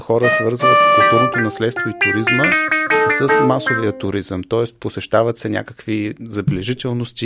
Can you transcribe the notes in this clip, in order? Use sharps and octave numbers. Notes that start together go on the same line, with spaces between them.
D#5
D5
G4
F4
G4
F4
G4
F4
D4
D#4
D#4
D#4 A4
D4
D#4 A4
C4